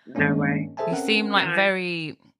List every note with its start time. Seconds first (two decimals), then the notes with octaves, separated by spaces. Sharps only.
0.15 G2 D#3 G#3 A#3 C#4 D4
0.77 G#4 A4 C5 E5 G#5 A5
0.91 C4 C#4 A#4 F#5